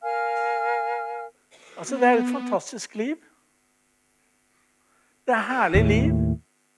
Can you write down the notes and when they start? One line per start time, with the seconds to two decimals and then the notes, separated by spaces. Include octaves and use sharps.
0.03 A#4 F5 G#5 F6
1.87 B3
5.75 D#2 A2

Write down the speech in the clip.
Altså, Det er et fantastisk liv. Det er herlig liv.